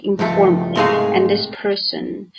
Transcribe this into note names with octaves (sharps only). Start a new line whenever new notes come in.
C#2 G2 F3 A3
C2 G#2 G#3 A3 F5 G#5